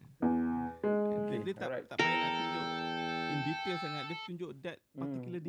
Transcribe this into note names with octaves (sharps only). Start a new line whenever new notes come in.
E2
G#3
E2 A4 A#4 G5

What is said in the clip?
Okay, dia, dia tak alright. tak payah nak tunjuk in detail sangat. Dia tunjuk that particular Hmm.